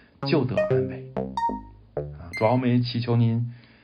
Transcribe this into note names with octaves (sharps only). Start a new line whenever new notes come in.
C#3
D#5
C3
C2
A#5
G#1
D2
C7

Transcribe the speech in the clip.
就得安慰啊。主啊，我们也祈求您